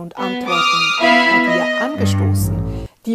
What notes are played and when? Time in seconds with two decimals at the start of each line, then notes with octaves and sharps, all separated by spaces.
0.18 B3
0.48 D6 D#6 F6
1.00 B3 E4 E5 F5 B5
1.46 D#5
1.95 G2
2.36 A1